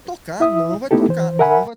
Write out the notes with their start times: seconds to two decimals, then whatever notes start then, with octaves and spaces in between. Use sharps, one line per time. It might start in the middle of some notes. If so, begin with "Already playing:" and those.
0.40 E4 E5 D#6
0.91 A3 B3 D#4 E4 G4 A4
1.08 E3 C5
1.39 A#4 E5 F#5 G#5 B5